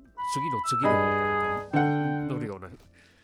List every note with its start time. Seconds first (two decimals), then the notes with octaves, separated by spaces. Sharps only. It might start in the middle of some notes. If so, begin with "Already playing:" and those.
0.18 B5
0.64 E6
0.83 G2 G#4 D#5 B5
1.73 D3 F#5 G5